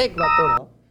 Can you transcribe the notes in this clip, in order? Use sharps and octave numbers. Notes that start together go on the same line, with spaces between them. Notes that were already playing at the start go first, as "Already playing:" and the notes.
A#5 D#6 E6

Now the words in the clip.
Torah.